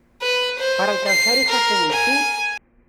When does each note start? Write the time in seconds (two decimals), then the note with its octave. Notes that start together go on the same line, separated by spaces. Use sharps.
0.22 B4
0.59 C5
1.08 C7
1.49 A#4
1.93 G#5